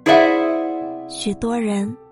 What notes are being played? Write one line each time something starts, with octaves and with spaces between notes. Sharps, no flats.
E4 G#4 C5 D5 E5 F#5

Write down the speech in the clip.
许多人